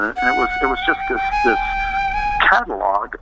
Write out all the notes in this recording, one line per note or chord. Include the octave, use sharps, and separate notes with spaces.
F#5
F#5
F#5
G5
G5
G5
G#5
G5
G#5